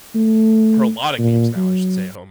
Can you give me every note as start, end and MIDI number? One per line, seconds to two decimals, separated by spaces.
0.15 0.90 57
1.18 1.48 46
1.56 2.06 54